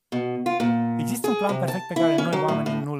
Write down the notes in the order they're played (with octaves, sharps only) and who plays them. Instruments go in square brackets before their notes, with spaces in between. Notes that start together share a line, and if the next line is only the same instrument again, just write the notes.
[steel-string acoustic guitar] B2
F4
A#2
G#4
C3
A5
E4
C#4
F#3
A2
A2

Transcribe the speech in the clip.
Există un plan perfect pe care noi oamenii nu-l